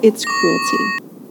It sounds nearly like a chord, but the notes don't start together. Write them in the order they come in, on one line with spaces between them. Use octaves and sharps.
A#6 D6 C#6